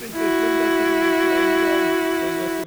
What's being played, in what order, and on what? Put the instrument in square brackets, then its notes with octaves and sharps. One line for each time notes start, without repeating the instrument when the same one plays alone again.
[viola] E4 F#4